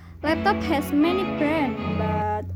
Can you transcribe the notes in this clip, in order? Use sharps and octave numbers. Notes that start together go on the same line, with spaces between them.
F#2 E3 A3 C#4 E4
F#4
E2 C#3 E3 A3 G#4
A4
E2 D#3 F#3 G#4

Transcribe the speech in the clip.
laptop has many brands, but